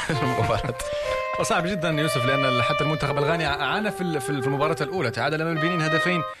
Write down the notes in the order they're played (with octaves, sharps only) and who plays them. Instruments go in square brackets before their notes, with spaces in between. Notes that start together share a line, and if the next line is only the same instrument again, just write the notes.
[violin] F4 [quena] A4
[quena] A#4
A#4
C5
C5
D5
[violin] C5 [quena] D#5
[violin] D5
[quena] A4
F4
G4
G4
[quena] F4 [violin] D#5
[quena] D#4
[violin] D#5
[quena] C5